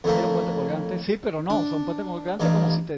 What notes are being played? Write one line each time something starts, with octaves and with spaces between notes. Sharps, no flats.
F2 A2 A3 A#3
D4
A1 G2 D#4 D5 F5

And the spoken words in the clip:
Era un puente colgante, sí, pero no, o sea, un puente colgante como si te